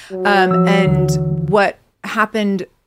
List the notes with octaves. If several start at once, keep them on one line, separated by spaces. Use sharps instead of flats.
F#3
F3 E6
D#2 D3 E3